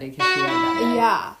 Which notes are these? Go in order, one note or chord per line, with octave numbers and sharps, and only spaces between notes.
F#4
E4